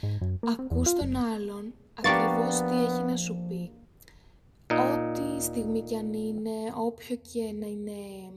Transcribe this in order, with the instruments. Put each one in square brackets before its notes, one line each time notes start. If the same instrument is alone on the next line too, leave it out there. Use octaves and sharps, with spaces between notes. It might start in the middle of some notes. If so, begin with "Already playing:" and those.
[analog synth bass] G#2
F#2
A#3
C4
E2
F4
F#1
[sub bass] F3 [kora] A#3 D4 G4 [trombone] B3 [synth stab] D5 C#6 A6
[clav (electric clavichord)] A#2 D#4